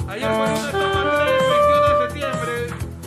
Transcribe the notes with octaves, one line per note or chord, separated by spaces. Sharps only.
A3
G4
D4
C5
D5
D#5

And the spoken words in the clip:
Ayer fue lunes, toma 3, 21 de septiembre.